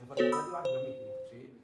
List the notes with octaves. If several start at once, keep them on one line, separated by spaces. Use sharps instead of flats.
B3 F#4 A4 C5 C#5
B5 D#6 E6
C5